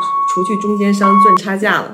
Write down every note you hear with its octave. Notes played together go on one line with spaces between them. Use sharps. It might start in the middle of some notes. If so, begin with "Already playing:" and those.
Already playing: C#6
C#6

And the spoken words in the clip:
除去中间商赚差价了？